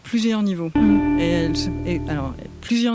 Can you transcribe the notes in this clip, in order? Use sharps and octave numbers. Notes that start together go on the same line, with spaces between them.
D#1 D4